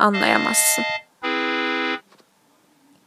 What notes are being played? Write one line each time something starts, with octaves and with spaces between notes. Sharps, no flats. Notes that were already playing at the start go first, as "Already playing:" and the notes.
D#5 F5 A5
C4 E4 G#4 B4